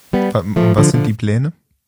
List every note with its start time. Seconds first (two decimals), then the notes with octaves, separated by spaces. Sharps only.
0.13 G3 B3
0.56 F3 A3
0.78 D3 F3
0.94 D3 F3